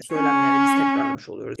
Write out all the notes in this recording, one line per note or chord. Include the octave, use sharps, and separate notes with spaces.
C#4